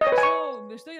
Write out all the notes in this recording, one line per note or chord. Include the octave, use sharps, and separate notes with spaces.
D#5
C#5
B4
G#5
C#6